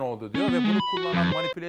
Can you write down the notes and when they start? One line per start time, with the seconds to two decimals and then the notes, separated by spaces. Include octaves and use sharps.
0.35 C#4
0.49 B3
0.64 G#3
0.80 B5
0.97 F#4
1.13 F2
1.32 C5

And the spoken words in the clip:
oldu diyor ve bunu kullanan, manipüle